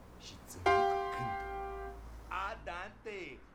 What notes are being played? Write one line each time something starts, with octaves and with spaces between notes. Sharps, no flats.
G4 F5 G5 C6